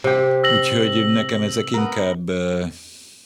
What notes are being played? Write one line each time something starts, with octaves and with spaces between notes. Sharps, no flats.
C3 G4
E6 A#6 F#7
B3 A#4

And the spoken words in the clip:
Úgyhogy nekem ezek inkább